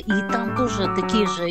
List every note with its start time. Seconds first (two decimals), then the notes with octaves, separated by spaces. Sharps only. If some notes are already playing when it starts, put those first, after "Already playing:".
0.10 G3 G6
0.29 G3 E6
0.48 A2
0.56 D6
0.66 A2
0.84 F#3 E6
1.02 F#3
1.12 E6
1.26 D6